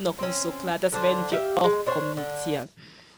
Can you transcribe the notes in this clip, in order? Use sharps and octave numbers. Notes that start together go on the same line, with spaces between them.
C4 C#4
D3 D4 C5
G4 E5 F5
G#3
D4 C5 C#5
D3